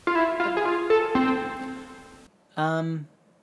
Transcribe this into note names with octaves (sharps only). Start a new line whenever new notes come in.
F4
E4
F4
G#4
F4
A4
C4